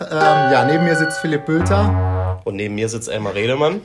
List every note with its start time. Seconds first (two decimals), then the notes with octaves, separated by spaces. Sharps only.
0.21 G4 C#5 F#6
1.61 F#2